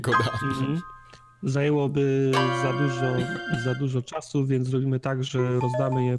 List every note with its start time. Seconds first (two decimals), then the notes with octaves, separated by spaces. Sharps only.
0.12 C6 D#6 G6 G#6
2.33 F4 C#5 D5 F5 B5 G6
5.39 F#4
5.61 A5
5.74 D#5
5.92 A5